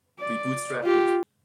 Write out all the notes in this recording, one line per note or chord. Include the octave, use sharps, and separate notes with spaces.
D5
F4 G4